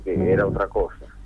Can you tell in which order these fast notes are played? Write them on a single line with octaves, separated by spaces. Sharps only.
F#2 F#3 A#2 D#3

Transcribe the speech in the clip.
Que era otra cosa.